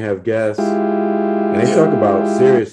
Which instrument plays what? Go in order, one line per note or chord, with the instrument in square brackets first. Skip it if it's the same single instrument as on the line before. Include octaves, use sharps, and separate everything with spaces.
[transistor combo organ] G#3 E4 F4 G4